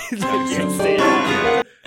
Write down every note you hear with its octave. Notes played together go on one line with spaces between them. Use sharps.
C4 C6 G#6
F#2 D3 D4
G3 G#3 D#4 G4 D5
C4 D4 E4 F4 C#5 A5
B3 F4 G#4
A#4 F5 F#5